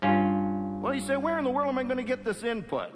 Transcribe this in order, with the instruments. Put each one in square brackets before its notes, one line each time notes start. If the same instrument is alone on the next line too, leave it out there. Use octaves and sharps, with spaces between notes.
[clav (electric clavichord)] G2 C#4 F4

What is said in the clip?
Well, you say, where in the world am I going to get this input?